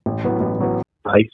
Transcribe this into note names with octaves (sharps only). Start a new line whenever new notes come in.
A1
A2 F#3 B3
A1
A2 F#3 B3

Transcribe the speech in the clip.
day.